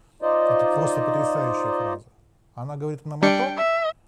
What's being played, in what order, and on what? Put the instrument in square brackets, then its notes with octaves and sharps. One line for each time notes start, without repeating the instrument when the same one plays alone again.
[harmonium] D#4 F4 C5 D5 D#5
[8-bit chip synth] G3 D4 C#7 [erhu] G5
[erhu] E5